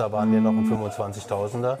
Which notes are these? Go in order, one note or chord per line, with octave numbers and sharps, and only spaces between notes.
A3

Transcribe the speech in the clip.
Da waren wir noch ein 25.000er.